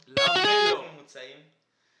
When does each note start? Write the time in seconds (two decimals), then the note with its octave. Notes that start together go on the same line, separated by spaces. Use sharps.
0.17 C#5
0.27 F5
0.36 F#4
0.45 G#4